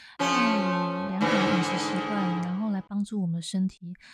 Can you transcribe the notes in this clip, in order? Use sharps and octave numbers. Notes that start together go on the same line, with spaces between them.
F3 A3 C#4
G#2 D3 E3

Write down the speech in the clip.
要有良好的饮食习惯，然后来帮助我们的身体，